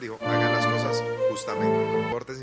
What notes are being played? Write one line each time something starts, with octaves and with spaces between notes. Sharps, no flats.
A#2 A3 D4 F4 D5
A#4
C5
A2 E3 G3 A4